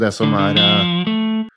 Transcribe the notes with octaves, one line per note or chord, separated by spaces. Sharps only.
D3
D3
F3
A3